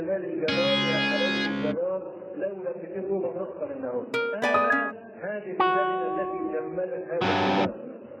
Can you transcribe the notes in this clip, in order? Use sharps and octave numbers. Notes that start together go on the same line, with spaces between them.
G#3 C#4 G#4
A#4
B3 D5 G#5
D#6
C#4
F#4
G2 F#3